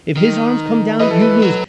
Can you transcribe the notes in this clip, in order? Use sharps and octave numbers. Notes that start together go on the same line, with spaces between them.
D#3
E3 B4 D#5
A4
B4
A4
F#3